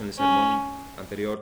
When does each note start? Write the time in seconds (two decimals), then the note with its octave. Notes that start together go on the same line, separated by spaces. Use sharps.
0.19 C#4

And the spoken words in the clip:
en el sermón anterior